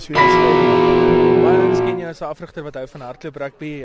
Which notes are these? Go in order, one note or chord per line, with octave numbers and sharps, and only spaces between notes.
E2 A#2 A#3 D4 F#4 B5 B6